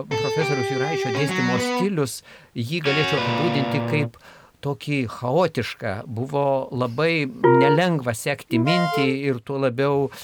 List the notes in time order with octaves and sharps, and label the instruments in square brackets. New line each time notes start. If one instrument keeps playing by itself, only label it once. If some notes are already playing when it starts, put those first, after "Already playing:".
[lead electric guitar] A4
G4
C#4
F#3
B3
[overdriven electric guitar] C#4 F#4
A#2 B4
[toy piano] F4 [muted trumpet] A#4
[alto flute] E4
[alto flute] D#5 [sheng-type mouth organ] F5 C6
[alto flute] A4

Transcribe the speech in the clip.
profesoriaus Juraičio dėstymo stilius jį galėčiau apibūdinti kaip tokį chaotišką, buvo labai nelengva sekti mintį ir tuo labiau